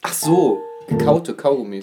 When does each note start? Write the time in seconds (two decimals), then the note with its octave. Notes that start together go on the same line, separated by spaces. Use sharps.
0.23 A#4 G#5 A5
0.91 D#1 F2 A#2 A3 A#4 A5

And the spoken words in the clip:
Ach so, gekaute Kaugummis.